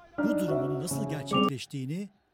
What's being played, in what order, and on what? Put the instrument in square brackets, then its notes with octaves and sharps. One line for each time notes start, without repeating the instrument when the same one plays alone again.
[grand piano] D4 D#4 F6
F#4 C5 E5
C#3
[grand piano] G3 C4 [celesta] G#4 D6 F7